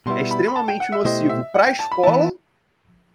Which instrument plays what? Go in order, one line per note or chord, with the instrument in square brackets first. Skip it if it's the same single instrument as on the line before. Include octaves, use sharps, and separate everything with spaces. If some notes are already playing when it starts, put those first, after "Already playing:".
[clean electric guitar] B2 G3 B3 E4 [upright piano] C6
[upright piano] B5
B5
A5
G5
F#5
E5
[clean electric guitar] B2 A3 E4 G4 C5 [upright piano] D#5
[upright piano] E5
F#5
G5
A5
B5
[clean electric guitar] E3 B3 E4 [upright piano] A5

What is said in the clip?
é extremamente nocivo para a escola